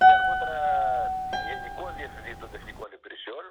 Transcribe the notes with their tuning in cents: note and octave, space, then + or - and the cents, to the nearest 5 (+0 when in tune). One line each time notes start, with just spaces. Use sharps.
F#5 +25
G5 +35